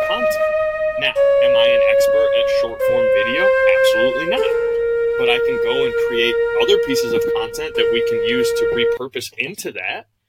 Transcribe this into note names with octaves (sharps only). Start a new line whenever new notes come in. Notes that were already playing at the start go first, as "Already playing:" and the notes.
Already playing: D#5
C#5
C5
A4
A#4
A#4